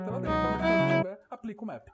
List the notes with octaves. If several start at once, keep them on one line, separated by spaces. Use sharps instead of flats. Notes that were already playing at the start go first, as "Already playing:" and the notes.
Already playing: F#3
B2
C#2 D#4
B3
F#3 E4
C#3